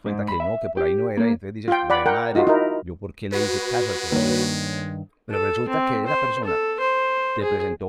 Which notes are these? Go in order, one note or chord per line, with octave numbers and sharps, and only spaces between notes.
G#2
B5
E5
G4
A#3
F4 G5
D5 F#5 B5
A#4 F#5 G5
D#4 F4 F#4
D#4 E4 A#4
G#3 F#4 B4
G2 D#3 A#3 C#5
A4
C4
C5
A4
C5
G#4